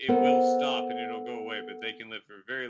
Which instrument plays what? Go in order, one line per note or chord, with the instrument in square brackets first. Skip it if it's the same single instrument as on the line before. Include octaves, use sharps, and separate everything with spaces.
[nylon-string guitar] B3 A4 A#4 C5